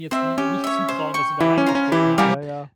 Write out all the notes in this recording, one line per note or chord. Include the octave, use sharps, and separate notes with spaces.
C4 C5 E5
C#4 G4
C#5 E5
C5
G5 C#6
E3 E4 G4
C#4
C5 F5 A#5
C#4
E3 E4 G4
G3 G4 A#4 F5 G#5